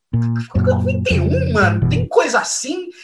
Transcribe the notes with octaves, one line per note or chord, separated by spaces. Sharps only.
A#2
F#2 A#2
F2 C#3
G#2
F#1 B2 E3